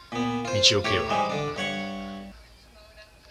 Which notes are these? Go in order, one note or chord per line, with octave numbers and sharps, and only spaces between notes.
A#2 B3
F4 C5
A2 G4 C#5
G#2 E3 G3 G#3
D3 D4
G2 C#5 F#5 C#6